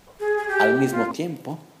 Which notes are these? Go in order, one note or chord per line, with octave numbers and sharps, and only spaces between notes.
G#4
G#4
G4
F4